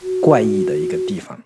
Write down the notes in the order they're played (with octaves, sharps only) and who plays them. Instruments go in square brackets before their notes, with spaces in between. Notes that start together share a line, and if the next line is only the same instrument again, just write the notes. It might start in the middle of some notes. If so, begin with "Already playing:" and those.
[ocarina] F#4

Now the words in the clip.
怪异的一个地方。